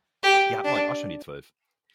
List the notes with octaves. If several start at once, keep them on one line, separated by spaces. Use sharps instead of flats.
G4
D4